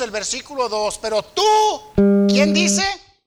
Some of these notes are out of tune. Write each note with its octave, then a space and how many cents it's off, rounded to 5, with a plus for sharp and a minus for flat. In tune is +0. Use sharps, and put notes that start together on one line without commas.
G3 +35